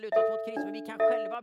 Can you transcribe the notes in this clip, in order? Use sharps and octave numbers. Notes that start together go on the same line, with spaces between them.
A4 E5
D4
A4 E5